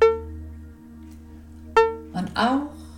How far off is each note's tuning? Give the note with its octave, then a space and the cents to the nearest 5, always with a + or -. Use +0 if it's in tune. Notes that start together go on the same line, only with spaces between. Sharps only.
A4 +40
A4 +45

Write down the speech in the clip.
Auch